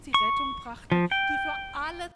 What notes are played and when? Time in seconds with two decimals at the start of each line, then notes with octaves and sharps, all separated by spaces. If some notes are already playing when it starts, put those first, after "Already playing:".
0.14 C#6
0.92 F3
1.11 G5